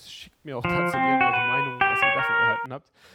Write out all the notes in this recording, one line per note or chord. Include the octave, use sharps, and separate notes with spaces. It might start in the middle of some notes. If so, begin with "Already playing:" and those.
F3
C4
F#4
B4
G4
C#5
A#4